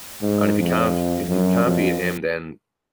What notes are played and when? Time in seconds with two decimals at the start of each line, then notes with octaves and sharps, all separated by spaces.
0.22 G#2
0.58 F2
1.29 F#2
1.65 F2